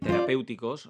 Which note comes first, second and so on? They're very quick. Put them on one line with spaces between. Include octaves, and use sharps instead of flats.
C#4 C5 F4 D5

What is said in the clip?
terapéuticos,